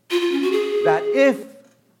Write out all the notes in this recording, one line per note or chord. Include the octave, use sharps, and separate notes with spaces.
F4
F4
C#4
F#4
G#4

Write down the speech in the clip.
That if